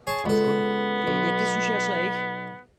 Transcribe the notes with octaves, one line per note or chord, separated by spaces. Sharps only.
G#4 C#5 A5
C#2 B3 A4
B1